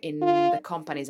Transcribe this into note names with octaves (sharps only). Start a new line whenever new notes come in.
F4